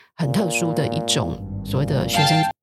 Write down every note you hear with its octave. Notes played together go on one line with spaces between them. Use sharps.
A#2
G#2
G#1 G2
A#2
F5 G5 A5